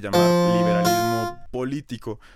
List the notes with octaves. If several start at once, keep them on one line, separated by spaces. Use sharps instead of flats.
F3
F4